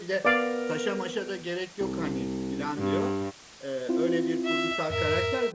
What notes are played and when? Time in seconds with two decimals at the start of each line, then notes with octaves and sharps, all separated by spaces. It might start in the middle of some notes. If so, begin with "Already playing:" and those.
0.25 B3 A#4 D5 F5 D7
1.81 C2
2.78 G2
3.89 C4 E4 F4
4.45 E5
4.90 F2 G#2 A#4 E5